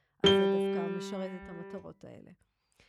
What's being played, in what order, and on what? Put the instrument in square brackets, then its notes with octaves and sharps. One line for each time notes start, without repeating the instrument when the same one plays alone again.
[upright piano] G3 G7